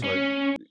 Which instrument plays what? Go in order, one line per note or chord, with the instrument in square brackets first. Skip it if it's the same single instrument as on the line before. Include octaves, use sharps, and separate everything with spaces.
[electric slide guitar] C#4